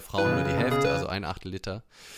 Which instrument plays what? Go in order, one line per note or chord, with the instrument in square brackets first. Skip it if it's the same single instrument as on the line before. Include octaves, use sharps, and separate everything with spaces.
[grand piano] E3 [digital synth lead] B4
[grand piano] B2
C#3
C#3
B2
[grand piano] C#3 [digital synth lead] G#4
[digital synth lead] B4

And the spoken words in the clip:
Frauen nur die Hälfte, also ein Achtel Liter.